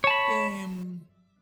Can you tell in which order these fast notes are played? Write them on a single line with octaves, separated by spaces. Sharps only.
C#5 A5 B5